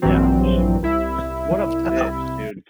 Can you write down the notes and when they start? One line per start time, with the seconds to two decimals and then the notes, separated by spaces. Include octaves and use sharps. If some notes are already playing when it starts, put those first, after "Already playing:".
0.02 A#1 G2 E3 F#3 C4
0.82 C2 E4 E5